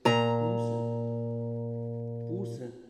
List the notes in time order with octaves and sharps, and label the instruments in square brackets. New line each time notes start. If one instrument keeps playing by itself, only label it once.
[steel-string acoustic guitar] A#2 A#5